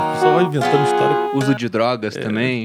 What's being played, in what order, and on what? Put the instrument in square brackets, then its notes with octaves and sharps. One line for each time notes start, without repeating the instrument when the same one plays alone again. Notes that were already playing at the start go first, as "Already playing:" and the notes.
Already playing: [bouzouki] D#3 F#3 A#3 D#4
[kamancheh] F#4
[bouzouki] F#3 B3 F4 [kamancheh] G#4
[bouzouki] G#3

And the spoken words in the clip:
O pessoal vai inventando história. Uso de drogas é, também?